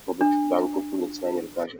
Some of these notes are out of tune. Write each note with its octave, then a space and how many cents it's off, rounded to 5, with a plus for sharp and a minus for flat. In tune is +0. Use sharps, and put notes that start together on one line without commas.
D4 +10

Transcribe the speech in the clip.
pobyt v Bangkoku nicméně dokáže